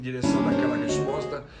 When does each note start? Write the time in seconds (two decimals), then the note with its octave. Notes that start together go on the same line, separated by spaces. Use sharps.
0.23 E3 G3 A#3 C#4 D4 E4
0.52 D4 A#4 C5 C#5
0.89 D2 F#4 D#5
1.08 G#4